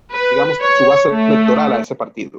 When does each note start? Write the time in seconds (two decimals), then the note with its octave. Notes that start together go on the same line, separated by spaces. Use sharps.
0.11 B4
0.61 C#5
1.10 A3